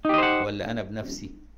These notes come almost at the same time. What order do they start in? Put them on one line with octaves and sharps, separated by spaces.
D#4 G4 D#5 C5 F#5